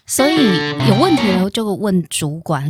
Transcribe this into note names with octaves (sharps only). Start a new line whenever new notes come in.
F#4
D3
C3
C2 G5
A#3 C#5